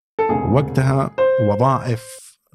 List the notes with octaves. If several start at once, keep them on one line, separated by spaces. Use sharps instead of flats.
A4
E1 D2 C3 G#4
C5